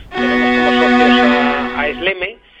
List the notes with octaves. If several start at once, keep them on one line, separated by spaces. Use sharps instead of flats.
B3 F#4